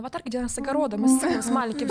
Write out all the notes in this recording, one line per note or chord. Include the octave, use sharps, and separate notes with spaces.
C#4
C4
A#3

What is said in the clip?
аватарке, где она с огородом и с сыном, с маленьким